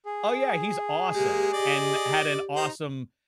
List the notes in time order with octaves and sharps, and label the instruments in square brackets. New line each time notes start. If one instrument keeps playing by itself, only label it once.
[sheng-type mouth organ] G#4
[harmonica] G#3 A#3 [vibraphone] G4
[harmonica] D5 D#5
[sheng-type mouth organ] D#4 A#5 [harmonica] C5